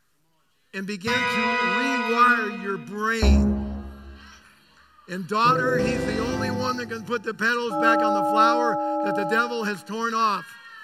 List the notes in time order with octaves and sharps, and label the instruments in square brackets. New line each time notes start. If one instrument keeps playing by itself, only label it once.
[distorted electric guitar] A#3 [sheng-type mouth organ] B4 B5 [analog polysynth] D#6
[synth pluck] C#2
[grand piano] A1 D#3 [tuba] C3 [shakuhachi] B4
[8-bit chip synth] B1 F2 G4
[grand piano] G#2 F3 [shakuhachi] A5
[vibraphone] D#4 D5 G#5 E6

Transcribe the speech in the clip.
and begin to rewire your brain. And daughter, he's the only one that can put the petals back on the flower that the devil has torn off.